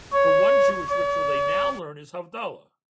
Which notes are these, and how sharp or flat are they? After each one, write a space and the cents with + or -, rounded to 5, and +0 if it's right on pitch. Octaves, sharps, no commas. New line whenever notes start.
C#5 +5
C#5 +45